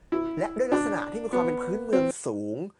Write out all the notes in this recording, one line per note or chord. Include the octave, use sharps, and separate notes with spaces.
E4
D4
B3
C4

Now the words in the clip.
และด้วยลักษณะที่มีความเป็นพื้นเมืองสูง